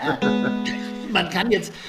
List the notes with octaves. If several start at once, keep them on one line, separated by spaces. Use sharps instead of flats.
G#3 B3